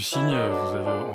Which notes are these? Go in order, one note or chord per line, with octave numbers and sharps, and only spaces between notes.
B2 E3 F#3 E4
D#3 D#4
D3 D4
A#2 D3 F3 G#3 D4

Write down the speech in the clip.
signe, vous avez en